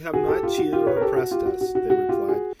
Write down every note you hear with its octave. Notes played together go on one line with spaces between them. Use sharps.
F#4 G#4
G4 A4
F4 G4
F#4
F4 G4
B4 C#5
A#4
G4 A4
F#4
F4 G4
F#4
F#4
F#4
F#4
F4 G4
F#4 G#4